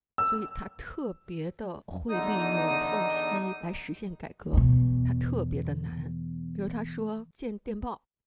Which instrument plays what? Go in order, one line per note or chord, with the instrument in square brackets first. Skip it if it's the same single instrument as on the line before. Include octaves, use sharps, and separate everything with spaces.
[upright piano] E6
[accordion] E2 D3 D#4 D#6
[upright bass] E2 B2